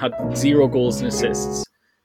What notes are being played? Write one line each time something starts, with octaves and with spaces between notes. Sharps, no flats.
E5
B1 B2 A#3 C#4 D#5
C#5
C#2 C#3 G#3 C#4
G#4
F#4